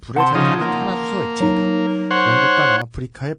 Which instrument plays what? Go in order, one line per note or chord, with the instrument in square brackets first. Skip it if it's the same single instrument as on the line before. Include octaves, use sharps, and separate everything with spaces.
[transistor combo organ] C3 [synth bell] F#5 A5 C6
[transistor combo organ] C#3 F3 D#4
A#3
[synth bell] F#3 D#4
[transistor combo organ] C5 C#5 F#5